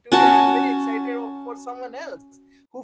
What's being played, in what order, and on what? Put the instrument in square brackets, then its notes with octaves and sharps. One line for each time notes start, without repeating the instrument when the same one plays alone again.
[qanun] C#4 F#4 A5